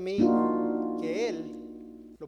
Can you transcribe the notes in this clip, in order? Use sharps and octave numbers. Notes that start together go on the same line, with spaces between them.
A#3 D4 D#4 F4 F#4